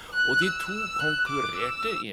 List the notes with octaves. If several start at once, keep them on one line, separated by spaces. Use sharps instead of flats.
F#6
E6
E6
F#6
D6
E6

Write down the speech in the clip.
Og de to konkurrerte i